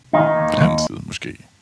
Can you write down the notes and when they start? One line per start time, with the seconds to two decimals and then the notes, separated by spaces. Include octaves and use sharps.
0.13 D#3 D#4
0.35 D#2
0.56 D#2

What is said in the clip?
på den anden side måske.